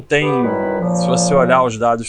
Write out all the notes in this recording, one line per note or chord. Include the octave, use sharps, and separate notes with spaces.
B3 G4
F#2 D#3 G3 E4 B4
A#2 C#3 F3